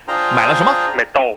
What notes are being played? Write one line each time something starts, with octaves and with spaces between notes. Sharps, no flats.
D4 F4 G#4 C5 G5 A#5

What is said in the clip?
买了什么？买刀。